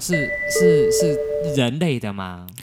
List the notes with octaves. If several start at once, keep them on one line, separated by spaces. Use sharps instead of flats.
D5 B6
A4
D5